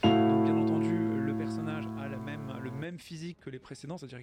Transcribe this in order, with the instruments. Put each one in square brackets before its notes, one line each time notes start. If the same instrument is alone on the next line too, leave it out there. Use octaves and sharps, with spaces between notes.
[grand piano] A2 A3 E4 F#4 F5 F7